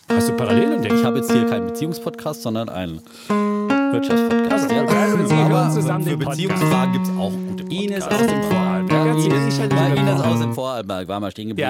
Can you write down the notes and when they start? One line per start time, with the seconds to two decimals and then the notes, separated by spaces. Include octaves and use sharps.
0.10 A#3
0.50 A#3
0.90 A#3
1.29 A#3
3.30 G#3
3.70 C#4
4.10 A#3
4.31 A#3
4.50 C#4
4.70 A#3
4.90 G#3
5.30 D#3
6.50 F#3
6.61 D#3
6.71 F#3
8.11 G#3
8.19 A#3
8.28 G#3
8.51 F#3
8.90 D#3
9.30 C#3
9.71 C#3
9.97 C#3
10.24 A#2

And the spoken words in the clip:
Hast du parallel entdeckt? Ich habe jetzt hier keinen Beziehungspodcast, sondern einen Wirtschaftspodcast. Ach so, ja. gut, also Sie Aber hören zusammen für, den für Podcast. Beziehungsfragen gibt es auch gute Podcasts. Ines aus dem Vorarlberg. sagen. Erzähl, Ines, ich dich bei Ines aus dem Vorarlberg war mal stehen geblieben.